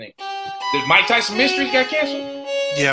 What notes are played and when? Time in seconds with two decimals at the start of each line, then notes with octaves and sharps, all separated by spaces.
0.19 G4
0.60 B5
1.01 G#4
1.32 F#4
1.69 G#4
2.01 C#4
2.46 C#5